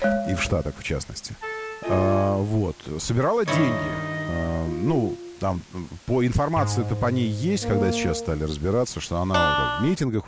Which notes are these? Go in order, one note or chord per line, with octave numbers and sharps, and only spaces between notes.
G#3 C#5
A4 A5
A3 F4 D#5 G#5
G2 D#3 E4 C#5 D#5
F4
G#2
A#3
D4